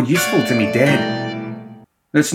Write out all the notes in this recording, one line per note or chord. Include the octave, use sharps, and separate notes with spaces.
A#2 A3 C#5 D5 F5 F#5
B2 E3 G3 G5 A#5